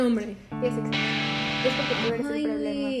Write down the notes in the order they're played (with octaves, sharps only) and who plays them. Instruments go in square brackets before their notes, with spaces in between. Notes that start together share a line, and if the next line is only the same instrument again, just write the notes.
[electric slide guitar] D3 A3
[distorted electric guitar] E3 G3